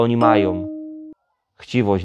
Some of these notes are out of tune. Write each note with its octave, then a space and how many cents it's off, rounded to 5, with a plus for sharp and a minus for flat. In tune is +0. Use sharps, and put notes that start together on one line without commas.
D#4 +0 D#5 -15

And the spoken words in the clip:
oni mają. Chciwość